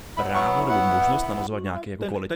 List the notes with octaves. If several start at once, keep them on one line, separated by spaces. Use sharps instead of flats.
F#3 B3 E4 B5
C#6
B3 E4 F#5
B3 E4